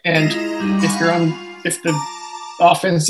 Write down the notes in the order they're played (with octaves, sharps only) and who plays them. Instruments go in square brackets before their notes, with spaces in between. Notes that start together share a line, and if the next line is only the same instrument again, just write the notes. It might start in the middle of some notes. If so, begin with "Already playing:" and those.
[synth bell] G#3 E4 F4 D#5 A#5 A#6
G3 D#4
F5 F#5 G#5 B5 C#6
F4
A5 A#5 D6